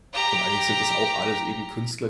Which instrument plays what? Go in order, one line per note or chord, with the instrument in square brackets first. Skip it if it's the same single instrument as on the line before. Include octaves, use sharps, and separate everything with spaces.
[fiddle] G4 A#5